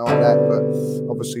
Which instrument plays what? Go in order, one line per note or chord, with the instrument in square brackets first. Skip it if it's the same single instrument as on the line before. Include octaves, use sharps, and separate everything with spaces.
[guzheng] B2 D3 G3 C4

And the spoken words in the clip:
like that, but obviously